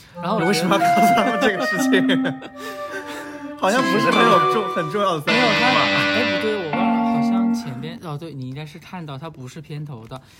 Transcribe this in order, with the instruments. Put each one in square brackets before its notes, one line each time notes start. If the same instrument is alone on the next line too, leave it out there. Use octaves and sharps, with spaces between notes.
[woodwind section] F3
F#5
E4
F5
D5
D#5
C4
[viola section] D5
D4
[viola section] C4 C6 [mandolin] E4
[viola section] F#4 B4 [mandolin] D5 D6
[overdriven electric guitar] D4 B4
[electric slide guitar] A#3 C#4 F5 G5 A5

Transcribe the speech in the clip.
然后我你为什么要告诉他们这个事情？好像不是很有重很重要的三分钟吧？？哎，不对，我忘了，好像前边哦，对你应该是看到他不是片头的，